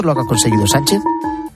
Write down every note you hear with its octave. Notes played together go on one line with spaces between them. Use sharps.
E4
D#4
E4
E4
D#4
E4
D#4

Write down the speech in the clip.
es lo que ha conseguido Sánchez